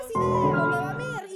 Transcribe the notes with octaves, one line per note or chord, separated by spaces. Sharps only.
E1 C6
B5
D3
F6